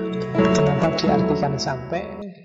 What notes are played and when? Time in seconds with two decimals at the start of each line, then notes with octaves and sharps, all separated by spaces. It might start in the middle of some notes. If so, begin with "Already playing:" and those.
Already playing: F#3 A3 E4
0.35 F#3 A3 E4
1.07 F#3 A3 E4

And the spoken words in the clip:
kenapa diartikan sampai?